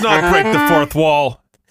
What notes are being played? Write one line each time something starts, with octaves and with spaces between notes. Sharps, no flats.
D#3
F3
G4
A3
D4